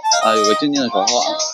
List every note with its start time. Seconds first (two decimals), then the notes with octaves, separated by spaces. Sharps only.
0.04 A5
0.13 F5
0.21 D#5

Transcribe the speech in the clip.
啊，有个静静的守候啊，